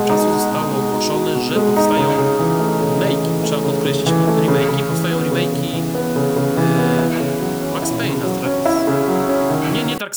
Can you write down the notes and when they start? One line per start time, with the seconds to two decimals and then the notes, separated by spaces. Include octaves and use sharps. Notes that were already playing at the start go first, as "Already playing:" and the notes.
Already playing: B2 G#3
0.09 D#4
0.29 F#4
0.50 B2
0.72 G#3
0.92 D#4
1.14 F#4
1.35 B2
1.56 G#3
1.76 D#4
1.97 C#3
2.18 C#3
2.39 E3
2.60 A3
2.81 C#3
3.02 C#3
3.23 E3
3.43 A3
3.64 C#3
3.85 C#3
4.06 E3
4.27 A3
4.48 C#3
4.69 C#3
4.90 E3
5.11 B3
5.31 C#3
5.53 C#3
5.73 E3
5.94 B3
6.16 C#3
6.36 C#3
6.57 E3
6.78 B3
6.98 E4
7.20 C#3
7.40 F#3
7.62 C#4
7.82 E4
8.03 C#3
8.24 F#3
8.46 C#4
8.66 E4
8.87 C#3
9.08 F#3
9.29 C#4
9.50 D#3
9.71 D#3